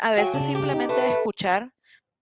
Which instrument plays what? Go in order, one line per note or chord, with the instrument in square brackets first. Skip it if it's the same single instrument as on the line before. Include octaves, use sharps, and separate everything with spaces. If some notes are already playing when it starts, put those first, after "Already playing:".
[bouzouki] F#3 G5 G#5 [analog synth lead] F#4
[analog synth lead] C#3 [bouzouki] D4
[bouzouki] G4
[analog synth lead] D#4
[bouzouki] A3 [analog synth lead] B4